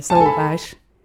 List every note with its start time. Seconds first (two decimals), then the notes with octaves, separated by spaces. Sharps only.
0.10 A5
0.15 G#5
0.20 A4
0.26 B5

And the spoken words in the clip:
So, weißt